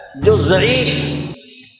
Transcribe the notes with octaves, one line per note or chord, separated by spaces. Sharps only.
F#2 C3 F3
E2 B2 D3